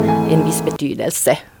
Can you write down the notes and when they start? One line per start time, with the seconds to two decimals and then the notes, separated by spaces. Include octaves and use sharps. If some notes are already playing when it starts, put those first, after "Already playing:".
Already playing: G#1 G#2 E3 A3
0.08 G#5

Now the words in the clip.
en viss betydelse